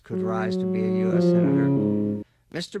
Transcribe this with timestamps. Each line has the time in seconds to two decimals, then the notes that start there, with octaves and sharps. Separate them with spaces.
0.12 F#3
1.12 F3
1.44 C#3
1.78 G#2